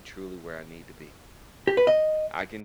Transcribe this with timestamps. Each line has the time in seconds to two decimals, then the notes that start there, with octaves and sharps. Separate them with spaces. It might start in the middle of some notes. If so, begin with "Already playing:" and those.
1.67 G4
1.77 B4
1.87 D#5